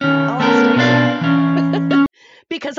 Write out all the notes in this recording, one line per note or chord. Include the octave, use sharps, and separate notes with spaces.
D#3 C#4
A3 B3 C#4 A#4
B2 C4 D4 F4 D5 F5
E3 C#4
C#4